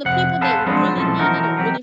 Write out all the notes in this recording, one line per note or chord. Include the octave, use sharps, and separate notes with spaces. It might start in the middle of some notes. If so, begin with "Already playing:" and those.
F2 C3 F#5
A4 B4 C5 F5 G#5 A5
F3 F#3 G#3 B3 C4 D4
B1 E3 F3 A3 A4
E3 D#4 F#4 A4 A#4
F#3 C4 G4